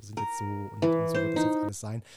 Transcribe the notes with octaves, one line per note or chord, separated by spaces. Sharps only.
A#4
E3
C5
D#4